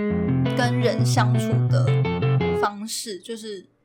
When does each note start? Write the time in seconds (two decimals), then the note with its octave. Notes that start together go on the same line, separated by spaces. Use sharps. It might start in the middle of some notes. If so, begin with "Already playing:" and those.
Already playing: G#3
0.10 F2
0.28 C3
0.45 A3 B4
0.63 B2
0.81 A3
0.98 B2
1.17 B2
1.34 A3
1.52 B2
1.70 B2
1.87 C3 A4
2.05 F2 A4
2.22 C3 A4
2.40 F2 G#4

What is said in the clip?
跟人相处的方式，就是